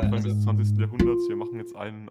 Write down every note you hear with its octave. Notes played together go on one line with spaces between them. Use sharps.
G#2
F4